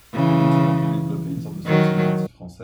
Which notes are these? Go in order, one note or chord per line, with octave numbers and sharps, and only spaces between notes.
C#3 E3
D#3 F#3